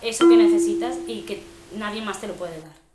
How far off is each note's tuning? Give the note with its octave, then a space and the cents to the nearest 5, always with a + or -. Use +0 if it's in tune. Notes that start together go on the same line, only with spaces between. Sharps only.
E4 +45